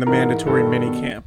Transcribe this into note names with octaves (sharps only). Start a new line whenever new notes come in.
G#2 E3 A#4
G2 D#3 A4
B2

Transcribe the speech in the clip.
the mandatory mini camp,